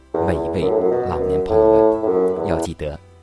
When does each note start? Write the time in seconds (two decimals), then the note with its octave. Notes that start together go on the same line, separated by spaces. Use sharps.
0.14 E2
0.33 E2
0.61 F#2
0.69 A2
0.78 F#2
0.91 B2
1.19 F#2
1.49 A2
2.02 A2
2.07 F#2
2.37 E2